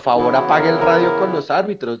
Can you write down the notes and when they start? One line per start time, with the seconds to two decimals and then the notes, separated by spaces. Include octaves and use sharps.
0.16 C#3 E3 B3 D#4 E4
0.38 F#4
0.59 A#4
0.81 A#4
1.03 A#4